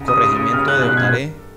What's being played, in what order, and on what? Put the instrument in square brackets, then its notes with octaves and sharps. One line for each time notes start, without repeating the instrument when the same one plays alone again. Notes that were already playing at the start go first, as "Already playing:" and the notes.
Already playing: [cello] C#3
[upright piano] D#6
D#6
F6
F#6
[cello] B2 [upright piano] F#6
[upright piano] G#6